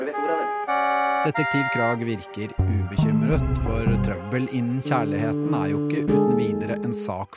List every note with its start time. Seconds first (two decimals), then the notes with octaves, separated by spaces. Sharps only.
0.13 G#4
0.68 C#4 D5 F#5
1.35 F5 A#5
2.59 F#2
2.98 D#3 A3
3.32 D1 B1 C3
3.66 F1
3.86 F#1 B2 G3
4.85 D3
6.08 D3 G#3 G#4 A4
6.27 D#2